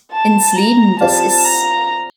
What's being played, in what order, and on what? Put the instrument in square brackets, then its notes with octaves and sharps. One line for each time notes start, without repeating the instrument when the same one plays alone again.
[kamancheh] A5
A#5
[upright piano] F3 C4 G4 D5 F5 [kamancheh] A5
[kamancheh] A#5